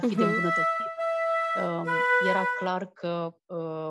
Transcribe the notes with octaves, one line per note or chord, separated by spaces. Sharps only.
E5
E5
B4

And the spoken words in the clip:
fi uh-huh. de mhm. îmbunătățit, era clar că